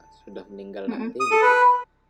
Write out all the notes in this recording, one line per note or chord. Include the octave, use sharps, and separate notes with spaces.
D#6
A4
B4